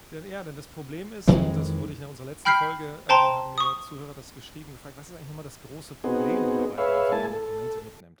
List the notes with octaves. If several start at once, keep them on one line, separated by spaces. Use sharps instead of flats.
F2 D#3 E3 G#3
G5 B5 F6 G6 B6 C7
C5 G5 A5 A#5 C6
C#6 D#6
B3 C4 D#4 F#4 G#4
G#4 B4 C#5 E5 F5
G#3 A#3 E4 G#5 A5
A4